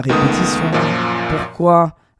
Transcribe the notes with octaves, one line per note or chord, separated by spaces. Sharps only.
C#2 D#3 A3 B3 D#6
F#2 A#2 F3